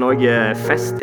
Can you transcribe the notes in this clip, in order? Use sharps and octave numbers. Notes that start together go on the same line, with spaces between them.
A#2 G#4
A#2
F#3 A#4